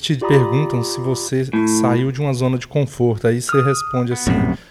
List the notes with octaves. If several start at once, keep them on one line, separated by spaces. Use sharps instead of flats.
F4 G4 D5 A#5 B5 D#6
A2
D#6 F6
B3
A#1 F#2 A2 C3